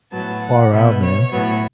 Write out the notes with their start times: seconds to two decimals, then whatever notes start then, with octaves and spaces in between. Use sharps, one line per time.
0.12 A2 F#3 B3 A5
0.42 F#5
0.71 B2 B3 E5
1.02 C#5
1.31 A2 F#3 B3 C#5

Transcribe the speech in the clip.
Far out, man.